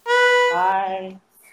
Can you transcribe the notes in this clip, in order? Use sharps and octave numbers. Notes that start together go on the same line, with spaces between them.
B4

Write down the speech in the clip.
Bye.